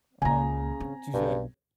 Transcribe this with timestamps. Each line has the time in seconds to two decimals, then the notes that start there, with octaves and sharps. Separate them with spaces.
0.22 C#2 A#2 C#3 G#5 A#5
0.80 C4
1.14 B1 G2